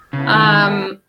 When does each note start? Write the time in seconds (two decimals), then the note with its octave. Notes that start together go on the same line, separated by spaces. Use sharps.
0.13 C#3 B3 E4 A4
0.34 D#3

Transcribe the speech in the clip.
Um,